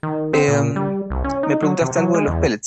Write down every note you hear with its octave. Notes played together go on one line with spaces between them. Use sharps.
D#3
C4
A#2
G3
C2
C#4
D#4
F#3
C3
F#3
G#3
E2